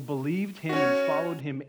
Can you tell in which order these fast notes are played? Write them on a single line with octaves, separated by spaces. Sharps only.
F#4 C#4 C#5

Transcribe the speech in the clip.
believed him and followed him